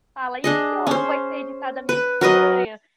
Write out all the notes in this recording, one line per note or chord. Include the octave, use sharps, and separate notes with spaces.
D4 G#4 D#5
C#4 C5
B4
F#3 A#4 B4 D#5